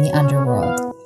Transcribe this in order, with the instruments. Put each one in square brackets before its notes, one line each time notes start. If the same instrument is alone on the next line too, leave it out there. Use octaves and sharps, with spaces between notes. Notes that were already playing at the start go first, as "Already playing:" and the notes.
Already playing: [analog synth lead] C#5
[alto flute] D4
C#4
C#4
B3
[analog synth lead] F5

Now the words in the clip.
the underworld.